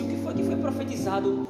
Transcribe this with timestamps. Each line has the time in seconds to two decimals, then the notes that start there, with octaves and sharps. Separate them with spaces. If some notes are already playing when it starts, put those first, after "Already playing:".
Already playing: G2 G3 A#3 C#4 E4
0.35 G2 G3 A#3 C#4 E4
0.97 C2 C3 G3 C4 E4